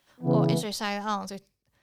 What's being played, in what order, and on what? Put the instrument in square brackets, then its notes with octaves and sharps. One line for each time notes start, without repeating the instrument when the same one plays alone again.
[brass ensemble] C#3 E3 B3